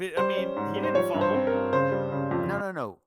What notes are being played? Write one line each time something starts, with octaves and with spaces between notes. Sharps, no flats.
G3 C5
C#4
G#2
G3
C5
F3 C#5
G2
C5
C4
A#4
G2
C#3 C5
G3
C#3
F2